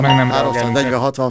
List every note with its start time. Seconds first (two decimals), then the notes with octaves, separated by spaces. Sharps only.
0.06 F#5 A#5 F7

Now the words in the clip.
meg nem reagálunk 340-60